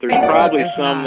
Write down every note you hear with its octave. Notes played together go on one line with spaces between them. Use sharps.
F#5
D5
F5